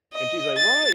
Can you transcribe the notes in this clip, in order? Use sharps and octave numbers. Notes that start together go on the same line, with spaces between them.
D#5
A6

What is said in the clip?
And she's like, what?